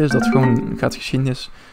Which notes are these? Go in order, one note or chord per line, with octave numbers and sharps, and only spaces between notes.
A3
A#3
G4
C#4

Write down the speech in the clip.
Is dat gewoon, gaat geschiedenis